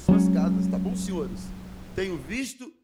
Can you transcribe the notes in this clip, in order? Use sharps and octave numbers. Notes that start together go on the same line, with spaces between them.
F#3 G#3 C4 C#4